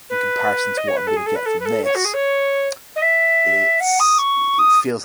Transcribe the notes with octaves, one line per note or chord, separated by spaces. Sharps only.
B4
D#5
C#5
B4
A4
G#4
A4
B4
A4
B4
A4
C#5
F#4
G#4
C#5
D#5
E5
F#5
D#6
C#6
D#6